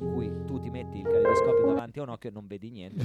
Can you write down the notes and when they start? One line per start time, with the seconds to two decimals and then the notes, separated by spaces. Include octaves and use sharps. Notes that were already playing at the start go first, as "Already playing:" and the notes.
Already playing: F2 C3 G#4
1.05 A#4
1.25 C5
1.37 C5
1.44 A#4
1.64 C#4